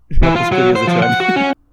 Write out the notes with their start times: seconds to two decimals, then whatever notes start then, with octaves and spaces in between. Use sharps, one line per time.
0.23 E3
0.36 F4
0.52 F#3
0.76 C5
0.87 F3
1.02 F#5
1.20 F#4
1.36 C#4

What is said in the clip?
la pușcărie 10 ani.